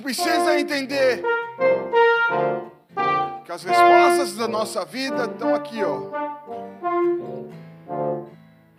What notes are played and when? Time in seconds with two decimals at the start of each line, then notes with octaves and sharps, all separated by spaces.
0.18 A#2 A#3 F4
0.88 F2 C3 F3
1.23 A#4
1.58 C2 C3 F3 A#3 C5
1.92 A#4
2.28 D2 D3 F3 A#3
2.97 F2 D3 A#3 G4
3.67 A#2 A#3 F4
4.37 C2 A#2 A#3
5.06 D2 D3 G3 A#3 D4
5.41 D4
5.76 G2 D3 G3 D4
6.11 D4
6.46 G2 G3 A#3
6.81 F4
7.16 D2 C3 A#3
7.86 D2 D3 F3